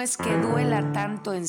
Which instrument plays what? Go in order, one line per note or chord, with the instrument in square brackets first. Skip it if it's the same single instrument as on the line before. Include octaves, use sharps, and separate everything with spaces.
[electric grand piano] F2
E3
A2
D3